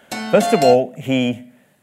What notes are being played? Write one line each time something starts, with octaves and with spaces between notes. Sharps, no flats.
A3 F#5
A3 F5
F5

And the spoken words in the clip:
First of all, he